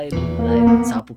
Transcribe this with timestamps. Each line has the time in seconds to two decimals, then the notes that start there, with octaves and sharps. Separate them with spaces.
0.12 E2 A#2 E3
0.39 A#3
0.67 B3